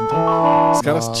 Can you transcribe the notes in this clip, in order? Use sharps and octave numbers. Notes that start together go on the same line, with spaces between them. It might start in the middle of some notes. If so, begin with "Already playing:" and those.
Already playing: A4
E3 A5
C#6
B5
D4 B5
A5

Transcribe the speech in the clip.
Então os caras Nossa.